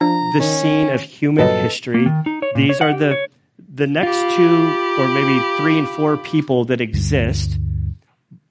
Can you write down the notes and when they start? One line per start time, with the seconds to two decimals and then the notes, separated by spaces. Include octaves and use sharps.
0.01 F3 D4 A#5
0.40 D#3 C#4
1.38 G2 A#2 F#3 A4 B4 D#5
1.94 A#3
2.06 D#3
2.26 D#4
2.42 C#5
2.55 A#2
2.69 C#5
2.81 F#5
2.93 G4
3.11 C#5
4.03 F4 G4 B5
6.93 D2 G2 D3 G3